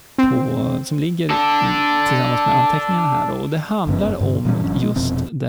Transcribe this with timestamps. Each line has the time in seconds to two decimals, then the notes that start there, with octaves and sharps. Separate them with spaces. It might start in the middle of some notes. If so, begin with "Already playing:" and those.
0.18 C4
1.30 D4 A4
3.87 F#1 G2 B3 C#4
4.21 G2 D3
4.45 A#2 E3 G3 C#4
4.64 G#1 G2 F3 C#4
4.82 G#3
4.96 F1 F2 B2 C4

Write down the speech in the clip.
på, som ligger mm, tillsammans med anteckningarna här då, och det handlar om just det